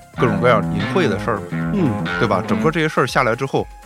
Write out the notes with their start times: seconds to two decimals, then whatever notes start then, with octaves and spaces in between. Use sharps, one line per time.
0.18 E2
0.80 C3
0.91 B2
1.03 A2
1.14 G#2
1.25 F2
1.52 E2
1.79 G#2
2.00 E2
2.05 F2
2.32 A2
2.44 G#2
2.50 A2